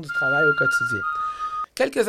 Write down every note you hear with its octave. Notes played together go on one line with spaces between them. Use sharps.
F6
D#6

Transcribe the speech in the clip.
du travail au quotidien. Quelques